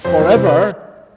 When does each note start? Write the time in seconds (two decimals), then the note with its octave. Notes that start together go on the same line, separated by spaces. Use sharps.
0.04 F2 C5
0.19 E3
0.25 C5
0.34 C3
0.45 B4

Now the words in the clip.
Forever,